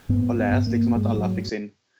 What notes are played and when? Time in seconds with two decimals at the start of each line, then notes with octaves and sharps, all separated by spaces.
0.09 G#2 B3
0.39 B3
0.53 G#2
0.67 A#3
0.95 G#2 G#3
1.14 G#3
1.18 F#3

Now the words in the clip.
har läst. Liksom att alla fick sin